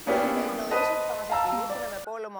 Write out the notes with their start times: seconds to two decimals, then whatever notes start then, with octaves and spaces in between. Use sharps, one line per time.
0.07 A#3 B3 C#4 D4 E4 G4
0.71 B4 C5 D#5 A5
1.29 F5 A5 A#5 E6
1.70 D5